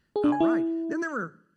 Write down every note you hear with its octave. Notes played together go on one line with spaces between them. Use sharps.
G#4
D4
G#5
E4